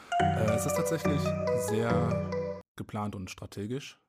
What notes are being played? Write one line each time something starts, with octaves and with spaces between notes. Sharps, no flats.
F5
F#2 D#3 F#3 F#5
D5
D5
B4
F#2 D#3 F#3 D5
D#5
B4
G#4
F#2 D#3 F#3 B4
D5
B4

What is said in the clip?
äh, es ist tatsächlich sehr geplant und strategisch.